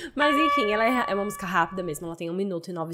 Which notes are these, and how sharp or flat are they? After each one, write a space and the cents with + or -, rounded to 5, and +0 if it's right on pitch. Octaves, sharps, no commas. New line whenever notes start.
D5 -40